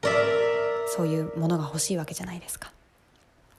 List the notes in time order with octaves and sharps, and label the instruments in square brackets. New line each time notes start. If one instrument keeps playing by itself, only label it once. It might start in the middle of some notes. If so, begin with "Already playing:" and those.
[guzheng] A#4 D5 E5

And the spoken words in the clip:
そういうものが欲しいわけじゃないですか。